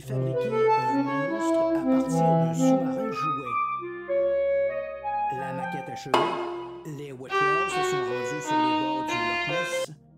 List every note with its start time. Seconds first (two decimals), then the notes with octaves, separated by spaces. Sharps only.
0.04 C3
0.34 B4
0.49 A4
0.68 A5
0.90 C#4
1.05 C#5
1.29 E4
1.83 C4
2.07 E3
2.56 C4
2.96 A4
3.13 D#6
3.46 D6
3.81 F4
4.09 C#5
4.68 D#5
5.04 G#5
5.36 F3
5.62 G5
6.14 F4 B5
7.31 G4
7.72 F#4
8.09 B4
8.48 D#4
9.10 F4
9.52 C5